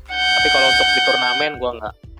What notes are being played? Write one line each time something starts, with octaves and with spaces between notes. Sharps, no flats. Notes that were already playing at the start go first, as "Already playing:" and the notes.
F#5 G6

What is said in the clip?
Tapi kalau untuk di turnamen gue nggak